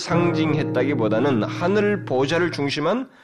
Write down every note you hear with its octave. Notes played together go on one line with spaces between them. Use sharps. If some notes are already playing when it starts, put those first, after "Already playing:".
A#2 C#3 F3 G3 D#4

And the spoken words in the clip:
상징했다기보다는 하늘 보좌를 중심한